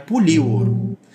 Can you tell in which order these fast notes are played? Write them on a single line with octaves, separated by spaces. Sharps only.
G3 A#2 F#3